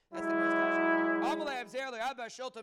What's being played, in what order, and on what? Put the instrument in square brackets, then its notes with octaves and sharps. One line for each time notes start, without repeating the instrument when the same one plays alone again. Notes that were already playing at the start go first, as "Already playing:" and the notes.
[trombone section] F#3 G#3 E4